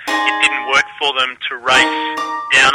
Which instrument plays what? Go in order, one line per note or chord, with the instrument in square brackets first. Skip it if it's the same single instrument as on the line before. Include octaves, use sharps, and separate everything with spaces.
[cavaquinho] D#4 G#4 D5 G#5 C6
D#4 A#4 D#5 A#5 D6
A#5 D6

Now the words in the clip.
it didn't work for them to race down